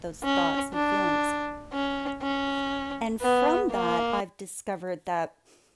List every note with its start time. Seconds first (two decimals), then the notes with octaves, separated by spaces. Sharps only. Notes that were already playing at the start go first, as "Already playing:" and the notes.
0.24 C#4
0.74 D4
1.73 C#4
2.22 C#4
3.21 B3
3.71 A#3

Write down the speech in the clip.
those thoughts and feelings. And from that, I've discovered that